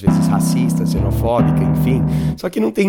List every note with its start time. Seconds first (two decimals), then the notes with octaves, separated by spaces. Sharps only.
0.07 E3 G3 A#3 C4
0.97 C#2 A2
1.39 D2 D#3 G3 B3